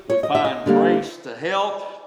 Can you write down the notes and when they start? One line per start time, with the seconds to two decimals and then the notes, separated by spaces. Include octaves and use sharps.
0.10 C#5
0.23 D#5
0.35 E5
0.44 D#5
0.66 D3 G3 A#3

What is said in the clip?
We find grace to help.